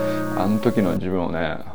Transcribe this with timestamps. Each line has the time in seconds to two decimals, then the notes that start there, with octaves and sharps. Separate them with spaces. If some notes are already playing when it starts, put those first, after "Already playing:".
Already playing: A#2 F3 G#3 D#4 C#5
0.67 A#2 F3 G#3 D#4